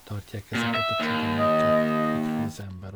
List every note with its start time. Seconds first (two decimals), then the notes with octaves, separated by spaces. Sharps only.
0.55 A#2
0.74 E5
0.99 D#2
1.39 D#5